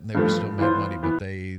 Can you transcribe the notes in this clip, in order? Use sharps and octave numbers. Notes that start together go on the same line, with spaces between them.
G2 F3 A3
E3 B3 F4 C5
E3 B3